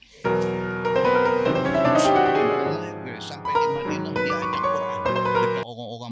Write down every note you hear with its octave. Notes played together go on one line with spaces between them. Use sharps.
E2 B2 F#3 A#4
A#4
C4 C5
B3 B4
A#4
A#4
E2 C3 D#3 F#3 C4 C5
C4 C5
C#4 C#5
E4 E5
D4 D5
D#4 D#5
G4 G5
F#4 F#5
G4 G5
G#4 G#5
G#2 F3
B5
A#4 A#5
G#2 D#3 F#3
B4 B5
D6
C#6
C6
C#5 C#6
A#2 F#3 C5 C6
C5 C6
B4 B5
A#4 A#5